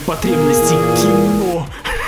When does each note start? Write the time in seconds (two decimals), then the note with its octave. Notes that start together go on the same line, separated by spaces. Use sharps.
0.23 B2 A#3 G#4
0.61 A#2 E3